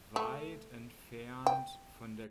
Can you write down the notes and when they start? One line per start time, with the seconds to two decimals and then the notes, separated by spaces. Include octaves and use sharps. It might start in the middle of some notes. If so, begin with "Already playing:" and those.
0.16 A3
1.46 G5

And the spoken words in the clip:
weit entfernt von der